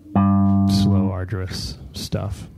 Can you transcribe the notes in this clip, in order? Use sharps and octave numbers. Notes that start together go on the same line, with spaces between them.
G2